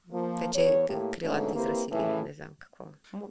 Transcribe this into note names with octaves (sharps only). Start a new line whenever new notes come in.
F3 A#3
E2 E3 C#5
A2 A#3 G4
G#2 B2 D3 A3 C#4
A#3 C4 E4 G4 B4
A2 C#3 E3